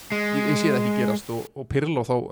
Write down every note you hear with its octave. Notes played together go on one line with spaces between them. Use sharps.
G#3